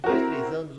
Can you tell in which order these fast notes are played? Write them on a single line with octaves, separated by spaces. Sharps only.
F#4 A#4 C4 E4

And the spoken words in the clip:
dois, três anos